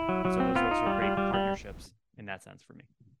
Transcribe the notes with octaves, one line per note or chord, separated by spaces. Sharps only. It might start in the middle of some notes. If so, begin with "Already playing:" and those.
Already playing: E4
F#3
F#3
C4
B3 F4
D#4
G3
G3
G3
G3